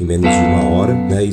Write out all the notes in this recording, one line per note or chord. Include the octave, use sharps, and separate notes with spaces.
F#2 B3 A4 F5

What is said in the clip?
em menos de uma hora, né? E